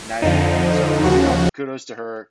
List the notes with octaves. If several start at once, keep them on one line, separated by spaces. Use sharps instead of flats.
F2 D3 F3 D#4
D#2 C#3 F3 F#4